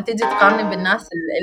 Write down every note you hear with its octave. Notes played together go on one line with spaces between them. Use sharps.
C3
G#3
D3
D#3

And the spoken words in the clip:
تيجي تقارني بالناس ال-